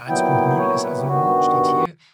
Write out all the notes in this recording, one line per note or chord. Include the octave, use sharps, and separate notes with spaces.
A#2 F#3 B3 E4 G5
C#5
B4
G4
G2 D#3 G3 B3 F#4